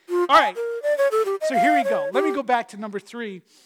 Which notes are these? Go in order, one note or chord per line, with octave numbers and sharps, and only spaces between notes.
F4
G#5
A#4
D5
C#5
A4
G4
D#5
F5
C#5
G4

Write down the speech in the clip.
All right. So here we go. Let me go back to number three.